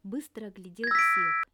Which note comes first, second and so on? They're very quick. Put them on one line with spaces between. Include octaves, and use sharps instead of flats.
G#6 A#6 E6 B6 D7